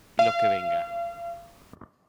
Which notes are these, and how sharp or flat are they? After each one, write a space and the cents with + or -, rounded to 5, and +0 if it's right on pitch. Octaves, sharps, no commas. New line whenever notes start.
F5 -40